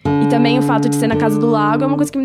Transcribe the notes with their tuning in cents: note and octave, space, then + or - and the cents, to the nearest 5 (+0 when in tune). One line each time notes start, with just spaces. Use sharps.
D3 -35
D3 +15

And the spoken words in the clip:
e também o fato de ser na Casa do Lago é uma coisa que me